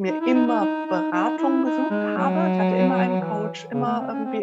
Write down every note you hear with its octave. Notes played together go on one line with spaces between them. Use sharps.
D#4
E4
D#4
D#4
D#4
D#4
D#4
E4
D#4
G#3
F#3
E3
C#3
A3
C4
C#4
C4